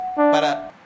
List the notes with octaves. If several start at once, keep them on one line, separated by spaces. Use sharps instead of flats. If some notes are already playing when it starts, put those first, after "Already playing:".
Already playing: F#5
D4
E5